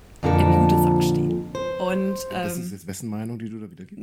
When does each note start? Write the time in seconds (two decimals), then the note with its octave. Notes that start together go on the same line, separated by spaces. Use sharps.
0.23 F2 A#2 D3 F3 A4 A#4
1.55 C5